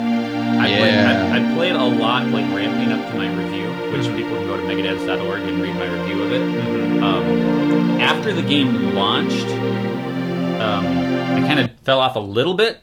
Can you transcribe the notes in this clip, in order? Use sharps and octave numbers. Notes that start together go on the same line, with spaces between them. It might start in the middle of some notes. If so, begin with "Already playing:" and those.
Already playing: A#2 A#3 D4 F5 G5
A#5
G5
C3 A#3 D4
F5
F3 D4 A#4
F3 D4
C5
D3 F3 A#3 D4 A#4
A#4
C5
A#2 G3 C4 A#4
G4
G4
A#4
C3 F3 C4 D5
F5
G5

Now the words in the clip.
I Yeah. played I, I played a lot like ramping up to my review, which Mm-hmm. people can go to megadads.org and read my review of it. Mm-hmm. Um, after the game launched, um, I kind of fell off a little bit.